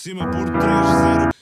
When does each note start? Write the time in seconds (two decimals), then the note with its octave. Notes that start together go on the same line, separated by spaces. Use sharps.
0.20 E2
0.54 C#3 E3 G3
0.88 E2